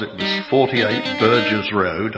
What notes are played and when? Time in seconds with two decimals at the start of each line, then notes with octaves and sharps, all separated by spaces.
0.19 G3 D#4
0.48 D4
0.76 B3 D#4
0.91 B3
1.05 C4 D4
1.20 B3
1.34 D#4